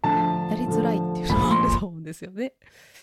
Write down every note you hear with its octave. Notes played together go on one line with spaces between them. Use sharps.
D3 F3 A3 A5
D3 F3 A3
A#2 F3 G#3 B5
C6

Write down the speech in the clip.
やりづらいっていうのもあると思うんですよね。